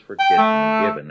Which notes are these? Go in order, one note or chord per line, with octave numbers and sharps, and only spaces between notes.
G5
A3